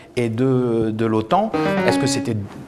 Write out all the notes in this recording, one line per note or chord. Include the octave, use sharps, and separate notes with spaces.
D#3
G3
F#3
C#4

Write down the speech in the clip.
et de, de l'OTAN. Est-ce que c'était